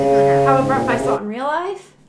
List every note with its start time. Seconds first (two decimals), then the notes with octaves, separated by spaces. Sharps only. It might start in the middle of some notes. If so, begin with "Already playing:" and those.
Already playing: C#3
0.56 G#2
0.69 A#2
0.82 C3
0.94 C#3